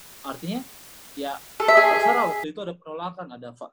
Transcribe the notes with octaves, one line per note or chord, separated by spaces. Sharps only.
A4
E5
G#4